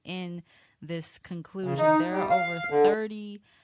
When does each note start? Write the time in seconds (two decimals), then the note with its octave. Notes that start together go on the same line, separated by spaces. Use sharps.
1.64 C#3
1.78 D#4
2.12 G3
2.30 F5
2.70 D3